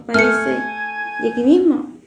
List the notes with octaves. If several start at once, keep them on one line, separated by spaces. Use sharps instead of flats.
A3 G#5 F6 C#7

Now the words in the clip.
países. Y aquí mismo.